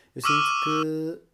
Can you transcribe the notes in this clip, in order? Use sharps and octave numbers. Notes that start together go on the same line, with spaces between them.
C#6 D6 E6 F6 D#7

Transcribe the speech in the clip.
Eu sinto que.